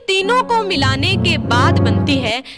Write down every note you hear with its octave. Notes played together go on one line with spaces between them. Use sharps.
F#3 C#4
G1 C#2 G#2 B2
F2 A#2 F#3 A3
E2 G2 B2 D#3 F3 C#4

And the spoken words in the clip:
तीनों को मिलाने के बाद बनती है